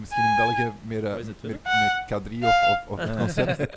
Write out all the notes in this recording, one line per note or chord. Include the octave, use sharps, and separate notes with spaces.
G#5
F#5
F5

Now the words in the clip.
Misschien in België meer, eh, is het, meer, meer K3 of, of, of het concept,